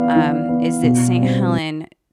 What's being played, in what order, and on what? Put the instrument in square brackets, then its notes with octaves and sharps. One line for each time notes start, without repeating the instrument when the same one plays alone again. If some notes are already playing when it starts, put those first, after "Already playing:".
Already playing: [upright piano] E3 B3 D5 F5
E3
B3
B2
G3
C4